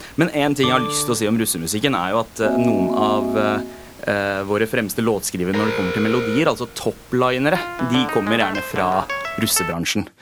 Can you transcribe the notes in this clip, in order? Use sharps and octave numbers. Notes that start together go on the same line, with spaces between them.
D3 D6
A#3 C4 F#4 D#5 E5 G#5
A#4 C5
F4
E3
D3
D#4
G#3
A3
C5
D3
C#3
C#5
E5
A4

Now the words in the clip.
Men én ting jeg har lyst til å si om russemusikken, er jo at eh, noen av eh, våre fremste låtskrivere når det kommer til melodier, altså toplinere, de kommer gjerne fra russebransjen.